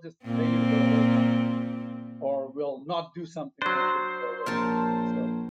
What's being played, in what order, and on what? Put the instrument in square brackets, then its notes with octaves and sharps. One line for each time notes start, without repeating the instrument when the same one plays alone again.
[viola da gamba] A#2 C4
[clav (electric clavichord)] F#3 D4 [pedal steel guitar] C5
[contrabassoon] A#1 [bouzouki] A#4 C#5 A5